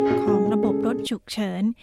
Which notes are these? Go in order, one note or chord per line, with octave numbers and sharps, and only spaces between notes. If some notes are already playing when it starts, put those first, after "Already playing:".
Already playing: C#4 G#4
G#4
G#3 G#4
G#4
C#4 A4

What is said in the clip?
ของระบบรถฉุกเฉิน